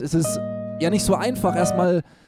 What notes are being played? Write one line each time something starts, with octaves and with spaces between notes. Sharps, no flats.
A2 G3 A#3 D#5
A2 G3 A#3
A2 G3 A#3 F#5
D5
D#5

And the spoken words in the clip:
Es ist ja nicht so einfach, erstmal